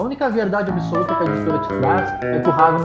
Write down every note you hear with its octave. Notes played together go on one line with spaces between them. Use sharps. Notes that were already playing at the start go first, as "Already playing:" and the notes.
A1
D5
E4
G#2
E4
G2
G2
G5
B2
E4
B4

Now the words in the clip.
A única verdade absoluta que a editora te traz é que o Raven